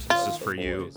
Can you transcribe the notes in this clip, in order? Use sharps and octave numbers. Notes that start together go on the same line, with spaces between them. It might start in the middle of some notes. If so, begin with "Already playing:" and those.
F4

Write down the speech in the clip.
This is for you.